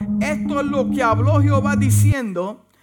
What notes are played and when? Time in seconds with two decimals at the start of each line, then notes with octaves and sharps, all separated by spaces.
0.01 G#3
0.23 G#3
0.45 D4
0.68 G#3
0.90 D4
1.12 G#2
1.33 D4
1.55 G#3
1.77 G#2